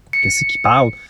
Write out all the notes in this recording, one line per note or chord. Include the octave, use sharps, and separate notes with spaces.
C#7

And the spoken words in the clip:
qu'est-ce qu'il parle?